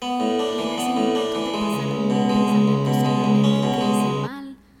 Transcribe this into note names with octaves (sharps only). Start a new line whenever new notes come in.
B3
A2
D4
E3
B3
A2
D4
E3
G#3
C#2
C#2
B2
G#3
C#2
C#2
B2
G#3
C#2
C#4
B2
G#3
C#2